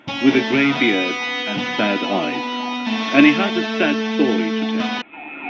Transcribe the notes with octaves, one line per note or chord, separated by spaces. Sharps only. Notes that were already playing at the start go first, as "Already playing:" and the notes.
C#4
A3
C#3
B3
B3
A3
B3